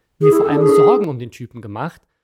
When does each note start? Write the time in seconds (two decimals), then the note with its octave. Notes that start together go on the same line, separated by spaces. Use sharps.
0.21 G#4
0.31 E4
0.40 A4
0.50 D4
0.59 G#4